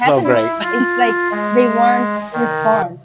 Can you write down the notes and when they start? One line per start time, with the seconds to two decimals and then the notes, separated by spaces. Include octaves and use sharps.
0.25 E4
0.63 F4
1.32 G#3
2.33 D#3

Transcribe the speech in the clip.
so happen. great. It's like they want response.